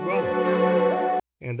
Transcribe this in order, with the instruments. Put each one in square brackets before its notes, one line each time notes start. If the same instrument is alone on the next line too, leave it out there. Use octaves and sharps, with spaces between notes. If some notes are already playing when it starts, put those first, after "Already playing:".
Already playing: [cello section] F#3 A3 D4 F#4 A4
[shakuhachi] B4
C5
B4
C5
B4
C5
B4
F#5